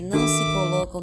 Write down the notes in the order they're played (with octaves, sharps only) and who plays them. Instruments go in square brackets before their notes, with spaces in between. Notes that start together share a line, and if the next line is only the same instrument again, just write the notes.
[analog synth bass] D#3 [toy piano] D4 F#4 A4 [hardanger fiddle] E5 D6